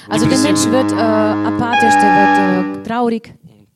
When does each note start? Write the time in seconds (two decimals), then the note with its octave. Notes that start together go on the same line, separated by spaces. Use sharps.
0.07 G#2
1.73 G2 G#5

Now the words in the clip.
Also der Mensch депрессивным. wird äh, apathisch, der wird äh, traurig.